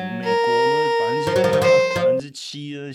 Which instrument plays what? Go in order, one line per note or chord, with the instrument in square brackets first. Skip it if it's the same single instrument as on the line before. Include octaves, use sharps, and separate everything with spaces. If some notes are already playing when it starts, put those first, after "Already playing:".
Already playing: [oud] F#3
[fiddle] A#4
[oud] F3
F#3
F3
D#3
[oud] F3 [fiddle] C5
[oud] F3